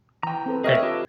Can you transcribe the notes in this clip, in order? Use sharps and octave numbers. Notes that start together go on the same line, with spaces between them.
E3 G5 A#5
C4 A4 B4
G#4 A#4 C#5 D#5 E5
F4 G4 A4 B4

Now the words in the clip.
嘿。